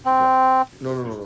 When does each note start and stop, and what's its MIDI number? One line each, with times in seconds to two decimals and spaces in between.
0.05 0.62 60